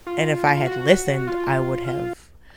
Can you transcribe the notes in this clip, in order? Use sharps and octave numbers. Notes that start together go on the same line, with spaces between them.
F4
F4
F#4
F4
F4